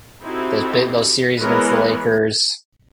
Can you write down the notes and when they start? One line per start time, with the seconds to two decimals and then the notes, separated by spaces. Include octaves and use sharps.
0.22 C4 D#4 E4 F#4 G4 A4
1.39 E3 G#3 B3 A#4 B4 C#5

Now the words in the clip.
those big those series against the Lakers,